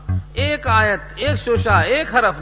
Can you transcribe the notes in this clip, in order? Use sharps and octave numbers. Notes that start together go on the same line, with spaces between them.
F#2
F#2
F#2
G2
F#2
F#2
G2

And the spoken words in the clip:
ایک آیت، ایک شوشا ایک حرف،